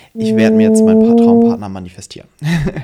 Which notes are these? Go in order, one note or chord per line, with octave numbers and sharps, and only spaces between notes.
A3
A#3